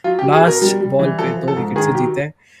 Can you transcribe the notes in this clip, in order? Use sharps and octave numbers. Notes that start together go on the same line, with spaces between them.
F#3 F4
G4
F#3
G#4
B2
A#4
G3
G3
E3
F3 A4
F3
A4
G#2
D#3 G#4
F#3 G4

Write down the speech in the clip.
last ball पे दो विकेट से जीते हैं।